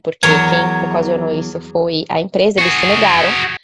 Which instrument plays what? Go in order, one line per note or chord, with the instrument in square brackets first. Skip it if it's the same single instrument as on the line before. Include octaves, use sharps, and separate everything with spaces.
[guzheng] E2 F#3 A#4 C#5 G#5
[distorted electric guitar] F#4 G#4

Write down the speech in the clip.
Porque quem ocasionou isso foi a empresa, eles se negaram.